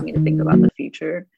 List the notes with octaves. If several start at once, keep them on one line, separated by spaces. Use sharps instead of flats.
D#3
F#3 A#3